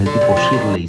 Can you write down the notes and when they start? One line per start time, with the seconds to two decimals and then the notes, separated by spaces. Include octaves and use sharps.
0.06 D3
0.21 C3
0.37 F3
0.53 D#3